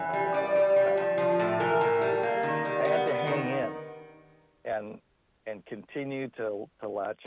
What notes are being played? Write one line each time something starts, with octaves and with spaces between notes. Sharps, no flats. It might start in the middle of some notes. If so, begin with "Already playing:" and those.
Already playing: E3
G3
G3 D5
G3
G3
F3
F3
A2
E3 A#4
A2
G3
A#3
D#3
G3
B3
B3
D#3